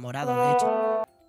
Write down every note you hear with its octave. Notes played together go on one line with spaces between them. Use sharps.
B3
A3